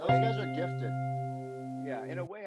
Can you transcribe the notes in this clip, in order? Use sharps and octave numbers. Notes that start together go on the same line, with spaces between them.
C3 F5